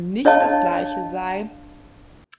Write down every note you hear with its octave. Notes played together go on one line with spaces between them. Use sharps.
D4 C#5 D#5 F5 A5